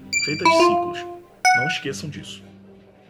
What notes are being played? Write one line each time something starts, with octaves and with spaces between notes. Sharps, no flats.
D7
E4
F4
F#5